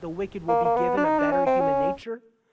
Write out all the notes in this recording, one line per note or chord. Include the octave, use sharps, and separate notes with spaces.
A#3
A#3
B3
D4
D#4
D4
C#4
C4
C#4